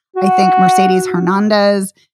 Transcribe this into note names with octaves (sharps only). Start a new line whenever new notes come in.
F#4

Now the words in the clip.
I think Mercedes Hernandez